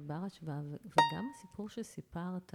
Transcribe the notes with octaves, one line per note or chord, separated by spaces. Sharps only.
A#5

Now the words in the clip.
בר השוואה, וגם הסיפור שסיפרת